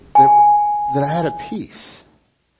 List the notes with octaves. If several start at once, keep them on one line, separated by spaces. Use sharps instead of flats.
G#5